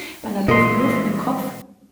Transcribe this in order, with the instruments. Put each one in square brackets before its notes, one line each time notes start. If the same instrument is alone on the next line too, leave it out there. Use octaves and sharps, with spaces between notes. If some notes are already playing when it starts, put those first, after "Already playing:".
[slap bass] A#2 [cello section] E3 G#3 [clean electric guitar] D#5 C6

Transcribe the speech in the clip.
Bei einer doofen Luft im Kopf